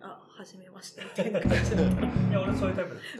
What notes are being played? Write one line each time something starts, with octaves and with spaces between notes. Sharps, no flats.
D2 A#2 G3 B3
D1 B1 F#2 F#3
D2 A3 B3
A#2 D3 F#3 B3
F#1 A2 C4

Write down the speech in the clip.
あ、初めましてみたいな感じだったら。いや、俺そういうタイプです。